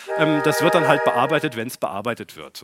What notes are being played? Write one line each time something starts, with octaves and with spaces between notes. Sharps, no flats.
G4 A#4 D#5 G#5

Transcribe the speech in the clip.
Ähm, das wird dann halt bearbeitet, wenn es bearbeitet wird.